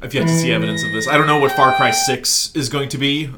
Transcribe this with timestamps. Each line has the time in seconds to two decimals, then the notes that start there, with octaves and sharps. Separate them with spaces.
0.17 E3
0.62 A#6
1.48 G5